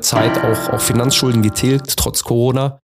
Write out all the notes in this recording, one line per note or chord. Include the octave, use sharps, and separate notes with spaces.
C3 F3 G3 D#4 E4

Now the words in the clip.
Zeit auch, auch Finanzschulden getilgt, trotz Corona.